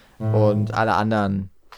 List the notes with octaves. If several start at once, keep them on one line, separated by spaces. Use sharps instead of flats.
A2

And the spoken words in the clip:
und alle anderen